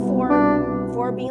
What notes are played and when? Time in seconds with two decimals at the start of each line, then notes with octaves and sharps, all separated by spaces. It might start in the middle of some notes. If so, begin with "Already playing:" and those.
Already playing: C2 B2
0.30 D4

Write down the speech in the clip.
for for being